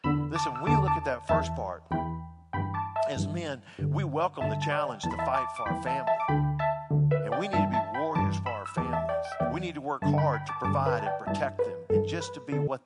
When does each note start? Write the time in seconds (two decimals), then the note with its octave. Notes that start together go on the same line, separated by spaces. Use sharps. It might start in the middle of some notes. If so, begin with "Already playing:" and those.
0.04 E2 D3 B5 E6
0.36 A5 D6
0.56 E6
0.67 E2 D3 A5 D6
0.88 A5 D6
1.29 E2 E3 E5 A5
1.91 E2 E3 G5 B5
2.53 G2 E3 G5 B5
2.74 A5 D6
2.96 E5 A5
3.16 G2 E3
3.79 G2 D3
4.41 G2 D3 E5 A5
4.62 A5
4.72 D5 G5
5.03 E2 E3 A5
5.11 B5
5.19 E5 A5
5.34 A5 D6
5.56 D6
5.66 E2 E3 G5 B5
5.86 E5 A5
6.07 E5 A5
6.20 D6
6.28 D2 D3 G5 B5
6.59 E5 A5
6.91 D2 D3
7.11 B4 E5
7.32 D5 G5
7.53 G2 E3 E5 A5
7.73 E5 A5
7.94 G5 B5
8.15 G2 E3 A5 D6
8.46 B5 E6
8.66 E6
8.77 E2 E3 A5 D6
8.93 E5 A5
9.09 D5 G5
9.25 G5
9.32 E5
9.40 E2 E3 D5 G5
10.02 G2 D3 E5 A5
10.18 G5 B5
10.33 G5 B5
10.49 A5 D6
10.64 G2 D3 A5 D6
10.86 B4 E5
11.00 A5
11.06 D5 G5
11.27 G2 E3 E5 A5
11.59 B4
11.90 G2 E3 A4
12.21 B4
12.52 D3 A4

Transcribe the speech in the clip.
Listen, we look at that first part. As men, we welcome the challenge to fight for our family. And we need to be warriors for our families. We need to work hard to provide and protect them and just to be what